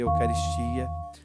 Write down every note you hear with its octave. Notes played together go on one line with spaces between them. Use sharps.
E2 D#3 F5 C#6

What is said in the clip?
Eucaristia.